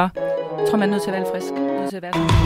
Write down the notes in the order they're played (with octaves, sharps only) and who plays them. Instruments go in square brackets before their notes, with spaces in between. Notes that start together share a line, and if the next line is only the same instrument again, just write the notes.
[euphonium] E3 [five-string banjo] C#5
[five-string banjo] B4
[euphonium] D#3
[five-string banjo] G#4
[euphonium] E3 [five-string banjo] G#4
[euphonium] F#3 [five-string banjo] A#4
[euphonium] C#3 [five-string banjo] F#4
[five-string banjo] C#4
D#4